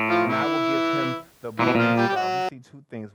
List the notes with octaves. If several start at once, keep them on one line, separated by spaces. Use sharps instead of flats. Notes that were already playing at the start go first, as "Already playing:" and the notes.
Already playing: A2
F3 F4
E3 E4
A#2 E3 E4
B2
A#2 F3 F4
G3 G4
G4
F#3 F#4